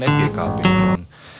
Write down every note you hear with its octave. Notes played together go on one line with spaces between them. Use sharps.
A1 D3
G#3
A1
G#1 F#3